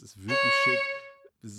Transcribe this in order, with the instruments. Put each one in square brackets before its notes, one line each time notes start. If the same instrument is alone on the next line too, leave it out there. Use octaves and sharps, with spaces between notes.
[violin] C#5